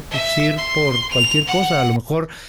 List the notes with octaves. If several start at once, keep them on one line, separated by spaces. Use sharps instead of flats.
E5
C6
F7
F#5